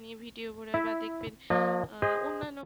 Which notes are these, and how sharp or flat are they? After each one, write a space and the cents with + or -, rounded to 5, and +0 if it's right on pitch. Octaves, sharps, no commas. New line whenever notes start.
E4 +0 E5 -10
F3 +40 A#3 +0 D#5 -35
G#4 -30 C5 -10 D#5 +5